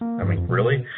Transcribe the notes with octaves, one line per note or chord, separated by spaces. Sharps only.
A#3
G2
F2
B2